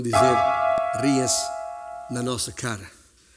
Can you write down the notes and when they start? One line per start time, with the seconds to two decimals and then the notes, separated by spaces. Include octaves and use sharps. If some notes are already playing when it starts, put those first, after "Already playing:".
0.13 E5 F5 G#5 C#6 D6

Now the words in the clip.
dizer, riem-se na nossa cara.